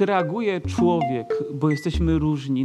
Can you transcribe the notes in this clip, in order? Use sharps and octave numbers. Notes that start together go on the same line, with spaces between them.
C5
F#2
A#3
F5
A4
B6
D2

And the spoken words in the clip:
reaguje człowiek, bo jesteśmy różni